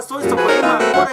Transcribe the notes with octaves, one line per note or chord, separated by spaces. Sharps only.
F#2 A#2 G3
F3 F#4 G#4 B4
D#4 F#4 G#4 A#4 C5 C#5
E3 A#3 D#4 F4
A3 A#3 C4 F#4 A#4 B4
D2 F3 F#3 C5 E5 F#5